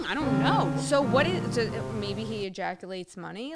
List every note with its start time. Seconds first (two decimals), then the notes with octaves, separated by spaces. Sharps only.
0.21 D3 E3 C4 C#4
0.99 A#2 D3 D#3 F3 G3 A#3
1.64 G#2 C3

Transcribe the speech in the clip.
I don't know. So what is? do- uh, Maybe he ejaculates money.